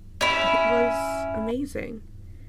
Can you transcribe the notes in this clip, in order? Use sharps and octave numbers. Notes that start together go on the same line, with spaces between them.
C#4 E4